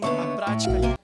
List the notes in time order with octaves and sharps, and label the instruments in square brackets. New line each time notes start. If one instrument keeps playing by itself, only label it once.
[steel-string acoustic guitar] D#2 D3 B3 [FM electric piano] E5 C#6
[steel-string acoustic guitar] A2
[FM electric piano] A#1 F#4 F5
[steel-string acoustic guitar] C3 A#3 A#4